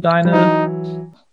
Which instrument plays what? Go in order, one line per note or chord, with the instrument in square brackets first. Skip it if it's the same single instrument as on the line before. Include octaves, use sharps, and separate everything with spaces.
[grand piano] G3
[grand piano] E3 F#3 [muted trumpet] D#4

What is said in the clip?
deine,